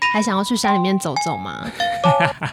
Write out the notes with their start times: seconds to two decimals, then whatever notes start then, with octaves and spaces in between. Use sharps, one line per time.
0.02 B5 A#6 D#7 F7
0.65 G5 C6
1.16 G#5
1.80 F5 A6
2.04 C#5 G#5 A5 D6